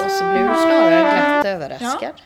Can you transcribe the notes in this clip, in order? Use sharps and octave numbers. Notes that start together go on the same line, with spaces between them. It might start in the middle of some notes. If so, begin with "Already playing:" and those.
Already playing: G4
E4
D4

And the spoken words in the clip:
och så blir du snarare glatt överraskad.